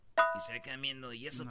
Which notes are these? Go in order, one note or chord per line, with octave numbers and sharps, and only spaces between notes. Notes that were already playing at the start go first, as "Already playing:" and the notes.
E5 B5 D#6 F#6